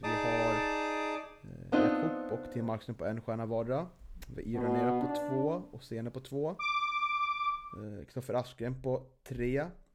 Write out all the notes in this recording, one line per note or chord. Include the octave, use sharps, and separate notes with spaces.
D#4 G#4 D5 A5 D6 D#6
B3 C4 D4 D#4 F4
B2
D4
D6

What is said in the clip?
Vi har eh, Jakob och Tim Markström på en stjärna vardera. Vi har Ironera på två och Sene på två. Eh, Kristoffer Askren på tre.